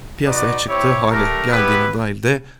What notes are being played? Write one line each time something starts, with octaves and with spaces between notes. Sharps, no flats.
B3 D#4 F#4 D5
C4 E4 G4 C#5
A3 D4 G4 A#4
B3 E4 G4 B4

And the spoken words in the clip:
piyasaya çıktığı hale geldiğine dair de